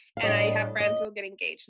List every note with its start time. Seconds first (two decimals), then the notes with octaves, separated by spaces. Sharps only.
0.17 F5
0.23 A2 G3 D4 D#5
0.80 D#5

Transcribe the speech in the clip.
and I have friends who will get engaged.